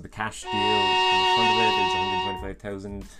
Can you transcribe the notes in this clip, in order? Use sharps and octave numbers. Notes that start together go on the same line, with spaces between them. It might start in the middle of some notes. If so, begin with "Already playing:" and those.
F#4 A#5